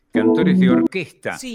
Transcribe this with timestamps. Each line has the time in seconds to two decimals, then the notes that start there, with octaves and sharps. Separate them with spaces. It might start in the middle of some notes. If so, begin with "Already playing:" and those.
0.15 B3 E4 A4
0.42 F#3
0.69 B3 E4